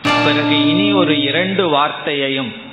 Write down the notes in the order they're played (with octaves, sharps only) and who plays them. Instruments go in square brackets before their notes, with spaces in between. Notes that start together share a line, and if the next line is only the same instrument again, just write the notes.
[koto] A#2 D5 F5 [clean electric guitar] D4 D#5 A5